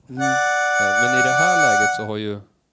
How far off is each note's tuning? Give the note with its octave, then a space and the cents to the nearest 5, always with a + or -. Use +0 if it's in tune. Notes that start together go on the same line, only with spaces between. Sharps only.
D5 +0 F#5 +0